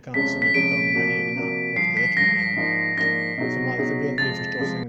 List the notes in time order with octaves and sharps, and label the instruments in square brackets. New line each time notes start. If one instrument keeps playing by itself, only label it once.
[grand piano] F2 C3 F3 G#3 C#4 [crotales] B6
[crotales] B6
[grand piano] F2 C3 F3 G#3 C#4 [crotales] D7
[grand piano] C3 F3 A#3 D4 F#4
C3 F3 A#3 D4 F#4
[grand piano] G2 D3 F3 [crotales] C7
[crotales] B6
[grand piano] G2 D3 F3 [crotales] A#6
[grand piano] G#2 F3 A#3 D4
[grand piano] G#2 F3 A#3 D4 [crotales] A#6
[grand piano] B2 F#3 B3 D#4 G#4
B2 F#3 B3 D#4 G#4
[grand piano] F2 C3 F3 G#3 [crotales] A6
[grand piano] C3 F3 G#3